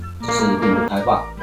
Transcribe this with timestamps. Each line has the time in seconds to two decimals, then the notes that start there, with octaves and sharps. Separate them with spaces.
0.28 A#3
0.62 A#3